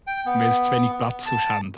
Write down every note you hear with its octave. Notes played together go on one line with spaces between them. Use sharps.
G5
B3
A5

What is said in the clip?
weil es zu wenig Platz sonst haben.